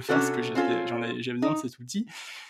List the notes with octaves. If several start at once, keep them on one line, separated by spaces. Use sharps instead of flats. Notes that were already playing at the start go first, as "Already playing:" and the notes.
C3 C#4 D4 F#4 A4
C4 C#4 F4 A4
D#4